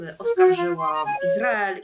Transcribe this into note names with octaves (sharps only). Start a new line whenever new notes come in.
A#4
F#4
F4
C6
A#5
G#5
C#5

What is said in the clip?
oskarżyła Izrael.